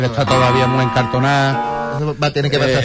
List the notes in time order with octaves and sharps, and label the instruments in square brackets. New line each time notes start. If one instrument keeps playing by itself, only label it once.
[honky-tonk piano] A#1 [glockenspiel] B5 D#6 F7 [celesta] C#6
[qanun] D3 A#3 F#4 [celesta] D5 G#5 F#6